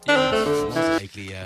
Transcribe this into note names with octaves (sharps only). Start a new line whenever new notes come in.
D4
C4
A3
D3
E3